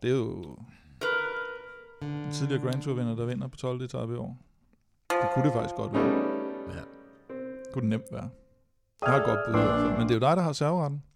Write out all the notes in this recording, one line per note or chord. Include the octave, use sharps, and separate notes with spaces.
A#4 B4
D3
F3
G3 A3 B3 C#4 D#4 G#4
C4
G#4 A4 D5 E5 G5 D#6 F6 G#6
A#1 D4 B4 G5 C6 D6 E6 C7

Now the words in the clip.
Det er jo en tidligere Grand Tour vinder, der vinder på 12. etape i år. Det kunne det faktisk godt være. ja. Det kunne det nemt være. Jeg har et godt bud i hvert fald. Men det er jo dig, der har serveretten.